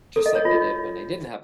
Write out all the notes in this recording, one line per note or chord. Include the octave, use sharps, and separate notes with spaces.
A4
D#5
C#5
F4